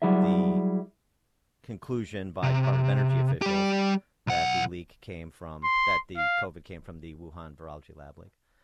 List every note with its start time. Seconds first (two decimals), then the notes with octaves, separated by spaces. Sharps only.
0.02 F#3 G3 E4 G#4 E5
2.43 C3
3.42 G3 G4
4.27 B1 F#5
5.64 C6
6.17 F5